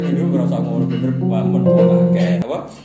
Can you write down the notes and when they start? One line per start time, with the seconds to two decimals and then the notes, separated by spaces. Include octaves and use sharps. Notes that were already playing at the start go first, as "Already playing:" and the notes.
Already playing: F3 A#4
0.12 C#3
0.34 C#3
0.55 F3
0.77 C3
1.00 C3
1.21 F#3
1.43 F#3
1.66 F3 C5
1.78 A#4